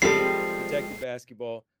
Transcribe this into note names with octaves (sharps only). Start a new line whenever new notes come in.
F3 G3 G#3 C4 G4 A4 C7